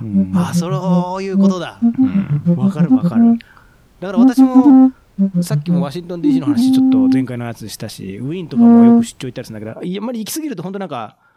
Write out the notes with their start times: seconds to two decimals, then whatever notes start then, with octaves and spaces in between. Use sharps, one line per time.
0.13 G3
0.33 G3
0.37 F3
0.53 F3
0.69 D3
0.84 F3
1.34 G3
1.82 A#3
1.98 C4
2.13 G3
2.29 D3
2.45 F3
2.61 G3
2.78 F3
2.89 C4
3.02 F3
3.14 A#3
4.16 A#3
4.22 C4
4.37 C4
4.54 C4
4.64 D4
4.70 C4
5.18 G3
5.34 F3
5.50 D3
5.66 F3
6.23 D4
6.31 C4
6.46 D4
6.55 A#3
6.62 C4
8.55 A#3